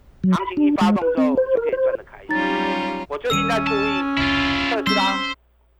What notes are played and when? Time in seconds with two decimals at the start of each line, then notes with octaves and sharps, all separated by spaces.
0.24 F#3
0.39 B5
0.57 D4
0.81 G#3
1.02 B4
1.17 C4
1.37 C5
1.57 A#4
1.73 C5
2.29 F#3 G3 C#4 D#4 F4 A#5 A6
3.30 D#1 D#3 G3 C#4 E6 D#7
3.67 A5
4.17 E1 C2 E4 F4
4.87 G3 C4 C5 E6 B6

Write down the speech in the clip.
行情一发动之后就可以赚的开心。嗯。我最近在注意特斯拉